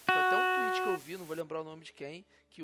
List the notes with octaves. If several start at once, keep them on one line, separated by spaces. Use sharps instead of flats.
F#4